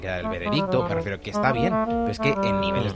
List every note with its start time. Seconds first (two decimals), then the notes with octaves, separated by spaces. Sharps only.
0.23 A3
0.45 G#3
0.57 G3
0.67 F#3
0.79 F3
0.88 E3
1.34 G#3
1.45 A3
1.54 A#3
1.71 A3
1.86 A#3
2.19 A3
2.35 G3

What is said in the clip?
que dar el veredicto. Me refiero que está bien, pero es que en niveles Mm.